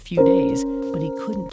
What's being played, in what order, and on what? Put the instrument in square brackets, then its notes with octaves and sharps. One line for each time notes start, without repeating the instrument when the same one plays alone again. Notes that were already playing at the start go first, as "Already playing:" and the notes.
[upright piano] C#4 A#4 C5